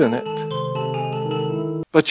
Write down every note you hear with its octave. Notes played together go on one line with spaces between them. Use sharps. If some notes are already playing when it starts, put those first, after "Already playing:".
G#3 A4 A5
D#3 A4 A5
C3 C5 C6
C3 A4 A5
G#4 G#5
G#3
A4 A5
D#3
A4 A5
E4